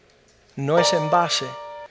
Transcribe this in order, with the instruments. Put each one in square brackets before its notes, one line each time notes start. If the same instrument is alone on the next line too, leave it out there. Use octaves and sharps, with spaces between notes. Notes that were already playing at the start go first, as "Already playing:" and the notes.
[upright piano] A#4 D5